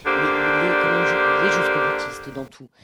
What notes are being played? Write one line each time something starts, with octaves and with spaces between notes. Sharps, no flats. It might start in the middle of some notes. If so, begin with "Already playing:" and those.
D3 A#3 D4 G4 C5